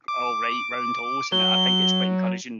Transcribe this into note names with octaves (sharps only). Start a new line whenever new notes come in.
D6
F#3 G7